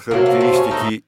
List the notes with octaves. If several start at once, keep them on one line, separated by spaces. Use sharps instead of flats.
C3 F#3 A3 A#3
A#3
C4
C#4
A2 A3 D#4